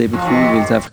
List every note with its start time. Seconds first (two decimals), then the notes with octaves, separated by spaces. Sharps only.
0.13 F3
0.25 C3 D#3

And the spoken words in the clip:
eben cool, weil sie einfach